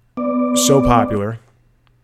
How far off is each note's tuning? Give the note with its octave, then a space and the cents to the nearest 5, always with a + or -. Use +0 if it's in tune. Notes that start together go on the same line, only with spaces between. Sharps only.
B3 +20 D5 +0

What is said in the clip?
so popular,